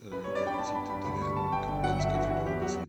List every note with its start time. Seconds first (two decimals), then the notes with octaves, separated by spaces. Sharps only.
0.11 F#2 B4
0.24 C#5
0.27 G3
0.35 D5
0.43 D4 G5
0.54 B5
0.59 G2 A5
0.74 B3 B5
0.89 G2 B5
1.05 D2 B5
1.21 G3 C#6
1.36 B3 A5
1.52 G1 G5
1.68 D3 G5
1.83 F#3 F#5
1.99 G1 E5
2.14 E3 F#4
2.30 G3 F#4
2.46 E2 G4
2.61 F#3 F#4